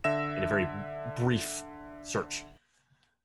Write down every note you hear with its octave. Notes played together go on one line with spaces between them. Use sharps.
D3 E5 E6 A#6 E7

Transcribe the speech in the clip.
in a very brief search.